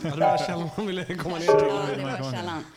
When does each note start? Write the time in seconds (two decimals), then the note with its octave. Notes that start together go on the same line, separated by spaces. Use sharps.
0.21 D5 D#5 F#5 G5 B5
1.48 D#4 G4 G#4 C#5 D#5 A5